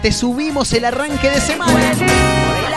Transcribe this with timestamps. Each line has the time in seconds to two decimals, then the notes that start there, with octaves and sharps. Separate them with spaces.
1.64 A2 B3
1.98 C#3 B3 F#4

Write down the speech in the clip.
Te subimos el arranque de semana.